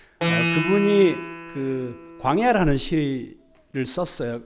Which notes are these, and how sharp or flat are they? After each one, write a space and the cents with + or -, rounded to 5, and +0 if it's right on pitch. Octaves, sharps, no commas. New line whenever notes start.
E3 +25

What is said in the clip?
어, 그분이 그 광야라는 시를 썼어요.